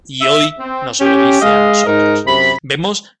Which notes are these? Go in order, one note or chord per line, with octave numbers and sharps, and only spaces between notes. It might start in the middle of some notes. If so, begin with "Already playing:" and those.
E5
C4
C#4 G4
G#3 D#5 F5
G#2 D#4 A#4
F#2 C3 B5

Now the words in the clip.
y hoy nos lo dice a nosotros. Vemos